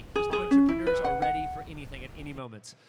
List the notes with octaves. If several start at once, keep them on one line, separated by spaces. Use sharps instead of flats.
G#4
G#4
C#4
E4
B4
F#5
F#5